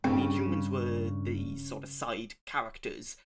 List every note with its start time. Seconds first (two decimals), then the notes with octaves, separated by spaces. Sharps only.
0.04 G2 C#3 G3 C4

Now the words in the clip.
And the Inhumans were these sort of side characters,